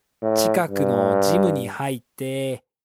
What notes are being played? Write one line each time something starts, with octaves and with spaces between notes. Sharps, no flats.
A2
G2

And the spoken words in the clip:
近くのジムに入って、